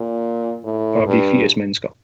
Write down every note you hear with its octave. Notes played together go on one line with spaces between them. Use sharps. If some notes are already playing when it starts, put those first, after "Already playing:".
Already playing: A#2
A2
G2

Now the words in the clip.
var vi 80 mennesker.